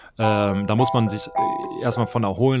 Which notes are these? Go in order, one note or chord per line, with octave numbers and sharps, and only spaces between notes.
E5 G5 B5
B4
E5 G5 B5
B4
E5 G5 B5
F#4
B4 F#5